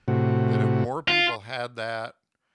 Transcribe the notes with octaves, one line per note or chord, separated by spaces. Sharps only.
A2 C3 F#4
F4